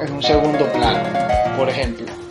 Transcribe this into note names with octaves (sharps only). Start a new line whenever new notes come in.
A#2 G#3 D#5 F#5
C#5 F5
C5 D#5
D#4 F#4
C3 F3 G#3 F#4 A#4
C#5 F5
C#5 F5
C#5 F5
D#5 F#5
A#2 F3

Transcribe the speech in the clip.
en un segundo plano? Por ejemplo,